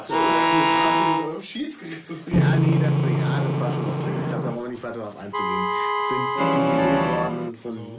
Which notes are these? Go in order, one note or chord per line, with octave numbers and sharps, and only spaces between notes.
E3 A#5
C#3 E3 F3
G#4 B5 C6
E3 F3 G3 C#4
D2 C#5 A5